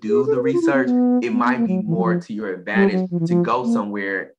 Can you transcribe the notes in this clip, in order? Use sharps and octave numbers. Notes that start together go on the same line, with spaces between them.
G#4
A4
B4
A#4
F4
E4
C4
B3
B3
B3
A#3
F#3
E3
F#3
F3
G3
F#3
F3
E3
F3
A#3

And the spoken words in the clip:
do the research, it might be more to your advantage to go somewhere